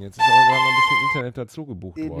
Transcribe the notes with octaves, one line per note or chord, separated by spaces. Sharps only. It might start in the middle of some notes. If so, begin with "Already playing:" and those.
A5
C6